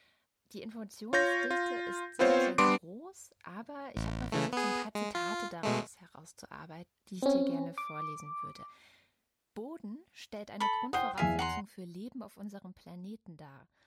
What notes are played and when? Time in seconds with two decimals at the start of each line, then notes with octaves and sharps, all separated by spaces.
1.13 F4 C#5 G6 A#6
1.50 F4
2.19 B3 C4 F4 C5 C#5
2.58 G3 B3 D4 C6 D6 D7
3.97 A1
4.32 C#3 E3 A3
4.53 B3 G#4
4.95 G#3
5.15 F4
5.63 B2 G#3 A3
7.23 C4 C#4
7.78 D6
10.60 A4 B5
10.93 C5 F#5 G5 D#6
11.18 E2 E5 F5 G#5 D#7
11.39 F#5 A#5 C6